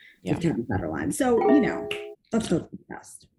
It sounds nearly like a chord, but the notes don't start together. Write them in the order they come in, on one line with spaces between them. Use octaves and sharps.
F4 G5 G#4 E5